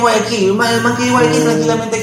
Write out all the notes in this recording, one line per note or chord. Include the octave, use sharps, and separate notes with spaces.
A#5 G6
D#3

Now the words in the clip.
Guayaquil, un man, el man que vive en Guayaquil tranquilamente